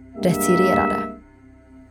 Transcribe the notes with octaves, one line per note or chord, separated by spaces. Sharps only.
G2 G#3 A#3 G4 E5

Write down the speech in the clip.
retirerade.